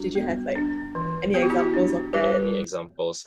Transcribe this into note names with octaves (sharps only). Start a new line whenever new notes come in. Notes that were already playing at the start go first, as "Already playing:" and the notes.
Already playing: G3 D4 F#4
B3
D4
E3
B3 G4
F#4
E4 G4
D4
G3 G4 B4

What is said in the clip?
Did you have like any examples of that? Any examples?